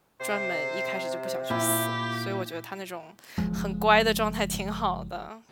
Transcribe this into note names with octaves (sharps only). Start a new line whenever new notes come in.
C3 C5
A#2 E4 G4
F#1 F#2 F3 G#3